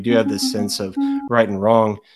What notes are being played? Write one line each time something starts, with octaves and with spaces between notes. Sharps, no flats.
C4
C#4
C4
A#3
C#4